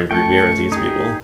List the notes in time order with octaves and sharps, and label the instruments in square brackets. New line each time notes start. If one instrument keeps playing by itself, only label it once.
[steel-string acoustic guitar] F#2 A3 [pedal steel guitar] G5 A5 [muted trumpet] C#6
[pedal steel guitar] D#4 G4 [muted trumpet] G#4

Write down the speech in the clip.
and brew beer with these people.